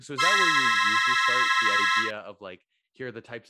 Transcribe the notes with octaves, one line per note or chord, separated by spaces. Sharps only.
C6 E6 G#6 A#6 B6